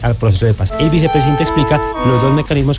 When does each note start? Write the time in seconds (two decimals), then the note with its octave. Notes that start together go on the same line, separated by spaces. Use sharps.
0.70 A3 E5
1.06 A4 G5
1.44 E4
1.94 B3 D#4 C#6